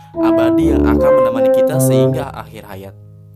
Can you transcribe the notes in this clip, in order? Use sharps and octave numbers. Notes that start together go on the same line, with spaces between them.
E4
D2
C5
C4
C3